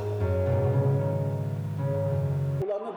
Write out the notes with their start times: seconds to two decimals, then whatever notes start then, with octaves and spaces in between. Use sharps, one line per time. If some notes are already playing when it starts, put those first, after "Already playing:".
Already playing: G#2
0.20 F#2
0.46 B2
0.52 G#2
0.63 B2
0.73 C#3
0.84 C#3
0.99 D#3
1.78 C#3
1.94 G#2
2.10 F#2